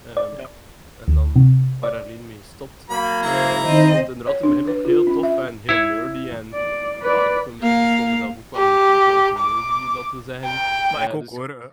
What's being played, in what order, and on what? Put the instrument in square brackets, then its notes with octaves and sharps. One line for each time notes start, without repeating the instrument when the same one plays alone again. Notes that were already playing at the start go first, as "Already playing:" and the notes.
[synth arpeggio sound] D5
D2
C3
D5
[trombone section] F#3 A#3 [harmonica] B5
[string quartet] C#3 C5 [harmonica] E4 A#5
[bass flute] D#3 [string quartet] C4 C5 D#5
[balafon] C#5
D4
B4
F4
C#4
E5
[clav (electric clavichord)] E4 C#5
[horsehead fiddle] D5
B4 D5
[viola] A#3 F5
[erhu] G4
D6
G5